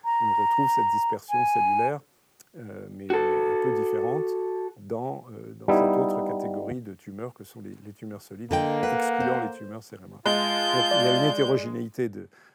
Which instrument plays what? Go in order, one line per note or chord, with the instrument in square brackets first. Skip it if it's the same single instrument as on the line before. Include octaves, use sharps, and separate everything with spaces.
[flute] A#5
G#5
[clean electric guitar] F#4 A4
[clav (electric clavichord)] G3 B3 D#4 E4
[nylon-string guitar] D3 D#5 G5 [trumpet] A#3
[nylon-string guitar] B4 [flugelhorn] F#5
[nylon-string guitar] C5
[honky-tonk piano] G#3 [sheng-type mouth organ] F4 A5 [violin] G6
[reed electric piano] D5